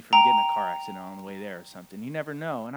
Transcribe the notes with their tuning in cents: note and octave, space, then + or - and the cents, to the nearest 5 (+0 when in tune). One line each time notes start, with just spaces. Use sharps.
G5 +0 A#5 +0